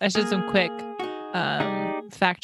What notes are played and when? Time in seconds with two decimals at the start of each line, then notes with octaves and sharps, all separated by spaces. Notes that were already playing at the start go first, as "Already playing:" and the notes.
0.15 A#3 G#4
1.00 D#4 F#4
1.60 D#4 G4 G#4 D5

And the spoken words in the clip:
I should some quick um fact